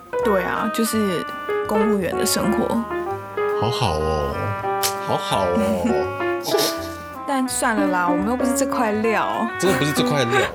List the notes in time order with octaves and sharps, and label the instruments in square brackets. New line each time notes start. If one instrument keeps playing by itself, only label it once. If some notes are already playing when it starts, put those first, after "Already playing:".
[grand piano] B4
[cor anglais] F#4 [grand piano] A#4
[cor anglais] D#4
D4
[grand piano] G#4
A4
G#4
[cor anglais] C#4 [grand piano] F#4
[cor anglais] G3 [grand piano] F4
[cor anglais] G#3
[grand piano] F4
[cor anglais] G3 [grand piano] G4
[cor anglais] G3 [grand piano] G#4
[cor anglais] G#3
G#3
G#3
G#3
G3
[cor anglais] G3 [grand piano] G4
[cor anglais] C#4 [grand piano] F#4
[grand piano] F4
[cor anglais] D4 [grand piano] E4
[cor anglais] D4
C4
B3
[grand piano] D4
D4
[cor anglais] B3
[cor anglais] A#3 [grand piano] C#4
[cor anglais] A#3
B3
F4
E4
F4
F#4
[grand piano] C4 [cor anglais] F#4
[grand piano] B3 [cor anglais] G4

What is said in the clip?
对啊，就是公务员的生活，好好哦，好好哦。但算了啦，我们又不是这块料，真的不是这块料。